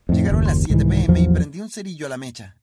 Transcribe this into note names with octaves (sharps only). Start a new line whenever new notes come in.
F2 A2
F#1 D#2
C2 G#2 D#3 E3
A1 E2 F3 F#3